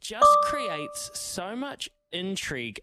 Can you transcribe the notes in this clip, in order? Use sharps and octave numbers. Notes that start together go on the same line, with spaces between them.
D5 D6 D#6